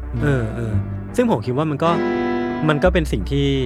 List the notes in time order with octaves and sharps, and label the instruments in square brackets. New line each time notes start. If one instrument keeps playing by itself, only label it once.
[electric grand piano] A#3 E4
[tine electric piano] G3
[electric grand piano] G3 G#3 [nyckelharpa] B3 E4 [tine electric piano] F4